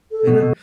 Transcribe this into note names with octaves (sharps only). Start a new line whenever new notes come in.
A4
B2